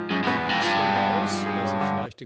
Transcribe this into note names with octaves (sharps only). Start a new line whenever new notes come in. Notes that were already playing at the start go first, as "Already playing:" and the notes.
Already playing: G#2 F3
F#2 G#3
F#2 B3
E2
F2 G#2
G2 F3
G#3
B3
G#2
F3
G#3
C#4
D3